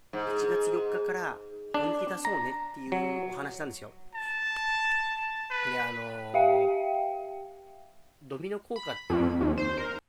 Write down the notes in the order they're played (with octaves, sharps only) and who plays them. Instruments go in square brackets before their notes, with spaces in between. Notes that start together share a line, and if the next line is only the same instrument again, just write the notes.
[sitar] G#2
[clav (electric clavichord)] D4
A#5
F#3
[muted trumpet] A5
B4
[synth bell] G4 E5 F5 G5
[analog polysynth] B5
F2
D#2
C5
A#4